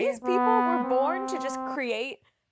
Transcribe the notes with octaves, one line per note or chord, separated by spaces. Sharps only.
B3
C4